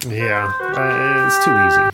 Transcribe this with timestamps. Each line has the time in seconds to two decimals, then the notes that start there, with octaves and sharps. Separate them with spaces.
0.21 C5
0.60 F#4
0.72 G4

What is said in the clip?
Yeah, uh, it's too easy.